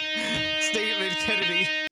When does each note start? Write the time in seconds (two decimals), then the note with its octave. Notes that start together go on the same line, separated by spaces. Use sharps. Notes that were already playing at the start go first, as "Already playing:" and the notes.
Already playing: D#4
1.42 D#4